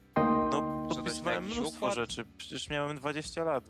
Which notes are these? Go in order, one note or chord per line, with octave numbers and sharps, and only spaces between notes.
D2 A#3 D#4 D#5 G5 C6